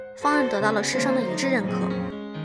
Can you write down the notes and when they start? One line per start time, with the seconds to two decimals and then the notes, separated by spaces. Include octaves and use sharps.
0.21 F#4 A4 C5 D5
0.59 C#3 B3 G#4
0.93 D3 F3 A3 A#3 C5
1.25 F#3 D#4
1.59 F2 A#2 F#3 C4